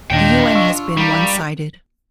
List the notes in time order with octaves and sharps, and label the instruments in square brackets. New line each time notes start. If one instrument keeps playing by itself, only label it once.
[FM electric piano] D#2 A#2 D#3 [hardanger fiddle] D4 F4 [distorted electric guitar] D#5 G5
[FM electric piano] F5 C#6 E6
[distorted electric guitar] G3 [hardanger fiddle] A#4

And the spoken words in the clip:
the UN has been one sided.